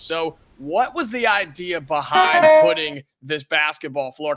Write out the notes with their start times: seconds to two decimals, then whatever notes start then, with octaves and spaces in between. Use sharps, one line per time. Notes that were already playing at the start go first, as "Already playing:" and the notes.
2.15 F#4
2.24 A#4
2.33 F4
2.42 D#4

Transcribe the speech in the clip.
So what was the idea behind putting this basketball floor?